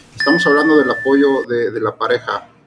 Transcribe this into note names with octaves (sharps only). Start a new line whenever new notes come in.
A6